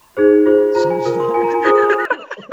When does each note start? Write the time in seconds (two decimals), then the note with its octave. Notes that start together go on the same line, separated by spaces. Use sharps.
0.17 D#4 G#4 C5
0.46 F4 G#4 C5
0.75 F4 C5 A#5
0.90 G#5
1.05 F4 A#4 A#5
1.20 C6
1.34 F4 A#4 G#5
1.44 A#5
1.54 G#5
1.64 F4 G#4 C5 D#6